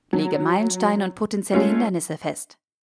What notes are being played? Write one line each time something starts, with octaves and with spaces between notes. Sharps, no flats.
F#3
G#3 A3 C#4 F4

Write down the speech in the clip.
Lege Meilensteine und potenzielle Hindernisse fest.